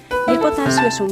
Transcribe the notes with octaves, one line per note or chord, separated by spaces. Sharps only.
B4
E4
A4
C3
A5